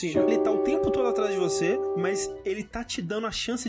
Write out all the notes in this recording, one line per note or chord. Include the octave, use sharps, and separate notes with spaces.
D#4 F#4 G4 C#5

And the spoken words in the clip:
Sim, tipo. ele tá o tempo todo atrás de você, mas ele tá te dando a chance